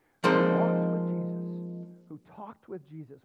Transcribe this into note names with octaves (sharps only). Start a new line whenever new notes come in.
F3 G#3 A#3 C4 D#4 C5